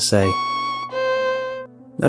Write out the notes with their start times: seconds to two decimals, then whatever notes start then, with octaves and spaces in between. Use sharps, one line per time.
0.23 C#6
0.92 C5